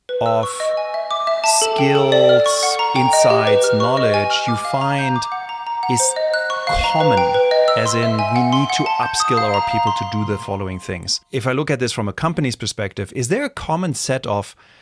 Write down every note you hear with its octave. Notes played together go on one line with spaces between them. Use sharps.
B4
E6
C#6
D#5
G#5
E5
D6
E5
A5
A4
G5
A4
D5
F6
C#6
F#5
A#5
G5
D#5
G4
B4
F6
C#6
D#5
G#5
F6
D6
F5
A#5
G6
D6
F#5
A#5
A#5
F#5
C5
D#5
F#6
C#6
F5
A#5
B4
G5
B4
D#5
E6
C6
E5
G#5
F#5
C6
F#5
A5
G6
D#6
F5
A#5
F5
C6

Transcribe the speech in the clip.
of skills insights knowledge you find is common as in we need to upskill our people to do the following things. If I look at this from a company's perspective, is there a common set of